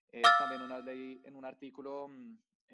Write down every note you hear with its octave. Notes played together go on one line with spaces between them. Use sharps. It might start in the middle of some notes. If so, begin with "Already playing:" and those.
F5 D6 E6 F6 A6